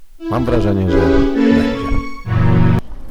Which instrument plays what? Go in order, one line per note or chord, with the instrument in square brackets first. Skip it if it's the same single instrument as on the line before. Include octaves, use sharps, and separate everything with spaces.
[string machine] E4
C#4 E4 G4 G#4 B4
A#3 C#4 A4 B4 A5
C#6
F#2 A#2 E3 F#3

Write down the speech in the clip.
Mam wrażenie, że będzie.